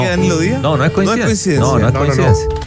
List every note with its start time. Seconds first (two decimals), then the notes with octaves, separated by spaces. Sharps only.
0.17 F#2 C#3 E3 A4
1.57 E2 D3 A4
2.27 A4